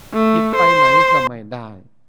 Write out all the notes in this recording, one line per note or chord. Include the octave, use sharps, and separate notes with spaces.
A3
C5